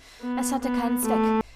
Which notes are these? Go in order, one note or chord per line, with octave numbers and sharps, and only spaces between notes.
B3
B3
A3